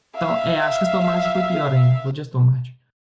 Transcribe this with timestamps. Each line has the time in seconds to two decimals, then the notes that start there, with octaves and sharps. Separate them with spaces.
0.15 E5 F5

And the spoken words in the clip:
Então, é, acho que a Aston Martin foi pior ainda. Vou de Aston Martin.